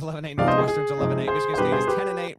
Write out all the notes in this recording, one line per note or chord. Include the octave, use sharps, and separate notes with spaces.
C3 F3 G#3 B3 D#4 D5 F5
C5 D#5
G#4
G#4
C3 F3 G#3 C4 D#4
G#4 C5
C5
B2 G3 D4 G4 B4
G#4 C5
G4 B4